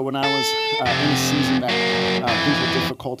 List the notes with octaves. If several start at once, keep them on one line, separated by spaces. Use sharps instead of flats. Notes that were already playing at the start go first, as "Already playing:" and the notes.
A4
F2 C3
F#3 A#3
F2 E3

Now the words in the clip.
when I was uh, in a season that um, things were difficult.